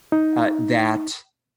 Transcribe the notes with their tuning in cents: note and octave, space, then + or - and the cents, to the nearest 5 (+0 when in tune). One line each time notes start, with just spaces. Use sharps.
D#4 +10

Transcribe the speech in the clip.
uh, that